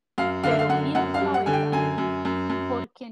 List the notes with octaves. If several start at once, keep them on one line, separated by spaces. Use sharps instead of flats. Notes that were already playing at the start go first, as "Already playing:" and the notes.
F#2 F5
D3 F5
E5
F5
F#2 F#5
F#2 F#5
F5
G3
F#5
D3 G#5
G5
F#2 G#5
F#2
F#2
F#2